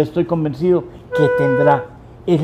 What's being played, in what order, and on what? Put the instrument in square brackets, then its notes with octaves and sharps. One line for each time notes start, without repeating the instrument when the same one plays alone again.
[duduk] B4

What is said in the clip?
estoy convencido que tendrá. Es